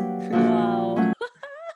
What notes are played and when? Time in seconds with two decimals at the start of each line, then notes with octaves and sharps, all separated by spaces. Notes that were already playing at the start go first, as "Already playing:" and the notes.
Already playing: F#3 A#3 D4 G4 B4
0.32 A#2 F3 A#3 D4 F#4
0.96 F#3 A3 C#4